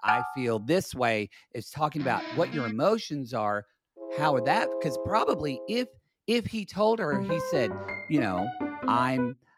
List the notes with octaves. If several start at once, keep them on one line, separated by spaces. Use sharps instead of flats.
F#5 G#5 A5 D6 D#6 F6
F2
D#4 E4
C3 G3
A#3
E4 G#4 C5
G3
C5
F#4
G2
C7
D#4
F#5
D4
C4
E5
B4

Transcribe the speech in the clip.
I feel this way. It's talking about what your emotions are. How are that? Because probably if if he told her, he said, you know, I'm.